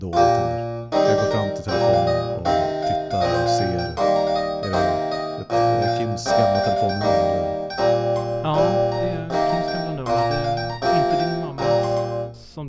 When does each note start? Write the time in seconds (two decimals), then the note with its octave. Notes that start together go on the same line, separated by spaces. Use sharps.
0.13 F4
0.16 A#2 A#3 G4
0.92 D#3 G3 C4 D#4
1.05 G4
1.18 G4
1.31 A#4
1.68 A#2 G3 C4 G5
1.81 A#5
1.94 F5
2.07 D#5
2.45 C3 D#3 C4 F5
2.83 F5
3.11 F5
3.21 A#2 F3 C4 D#5
3.34 C5
3.46 F5
3.59 G5
3.79 G5
3.97 D#3 G3 A#3 C6
4.16 A#5
4.27 F5
4.36 D#5
4.63 D#5
4.73 C3 D#3 A#3 C5
5.12 D#5
5.50 A#2 F3 A#3
5.82 G5
5.88 F5
6.26 C3 G3 A#3 G5
6.55 G5
6.64 F5
6.77 F5
6.89 G5
7.01 D#3 G3 A#3
7.70 G5
7.78 A#2 G3 C4 A#5
8.16 C6
8.54 A#2 G3 C4
8.92 A#5
9.30 C3 D#3 A#3
9.49 A#5
9.68 G5
10.06 A#2 A#3 C6
10.19 A#5
10.31 G5
10.44 F5
10.57 G5
10.70 A#5
10.82 C3 F3 A#3 G5
11.11 F5
11.20 G5
11.58 A#2 G3 C4 A#5
11.71 A#5
11.83 C6
11.97 C6